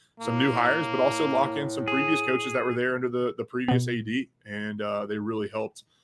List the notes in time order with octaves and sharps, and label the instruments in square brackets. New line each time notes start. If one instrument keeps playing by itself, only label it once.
[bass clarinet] A2 [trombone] A#3
[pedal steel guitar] G#4
[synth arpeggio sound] B2 B3